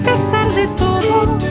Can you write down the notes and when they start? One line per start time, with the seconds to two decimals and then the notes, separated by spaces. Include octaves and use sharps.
0.04 F#3 G3 G#4
0.49 G#3 D4 F4
1.01 A3 C#4 A4